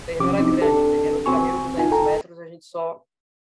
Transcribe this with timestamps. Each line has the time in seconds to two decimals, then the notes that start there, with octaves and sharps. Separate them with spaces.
0.19 C2 C3 F3 C#4 G4 D6
0.39 C4 D#4 E4
0.61 C4 D4 G4 A4
1.26 B2 C4 F#4 G#5 C#6
1.77 D#4 F4 G#5
1.91 A4 G5 A#5